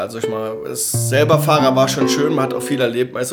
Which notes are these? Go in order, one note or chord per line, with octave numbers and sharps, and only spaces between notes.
A4
A#2
D3
C2 C4 A5
B3 C4 F#4 A4